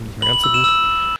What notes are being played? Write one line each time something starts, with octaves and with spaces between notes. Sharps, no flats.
B5 F#7
F#7
E6
E7
E6